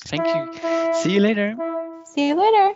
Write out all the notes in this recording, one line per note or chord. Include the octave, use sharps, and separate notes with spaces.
E4
E4
E4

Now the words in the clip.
Thank you. See you later. See you later.